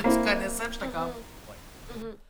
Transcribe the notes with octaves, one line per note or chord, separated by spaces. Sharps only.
A#3 C4 E4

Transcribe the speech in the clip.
tu connaissais. Puis j'étais comme. Ouais. Mhm.